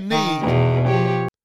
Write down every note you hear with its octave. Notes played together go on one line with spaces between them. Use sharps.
D#3
E2 B2
F3 G4 C#5